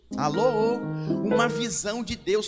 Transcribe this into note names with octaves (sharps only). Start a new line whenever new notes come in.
G#3 C4 D#4
D#3 A#4
G#3 C4 D#4
D#3
G3 C4 E4
D#3 A4 B4
A#4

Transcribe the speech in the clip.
Alô? Uma visão de Deus.